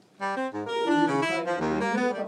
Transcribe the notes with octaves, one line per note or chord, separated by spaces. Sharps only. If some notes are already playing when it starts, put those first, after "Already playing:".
G3
C4
G#2
A#4
D4
C#3
E4
F3
D#2
A#3
B3
G3